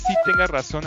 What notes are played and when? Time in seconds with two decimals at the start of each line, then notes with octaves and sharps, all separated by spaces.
0.05 F#5
0.14 E5
0.24 F6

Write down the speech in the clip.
sí tenga razón